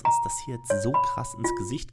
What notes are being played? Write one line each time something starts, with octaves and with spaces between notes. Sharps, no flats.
A#5
C#5
B5
F4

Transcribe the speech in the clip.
uns das hier jetzt so krass ins Gesicht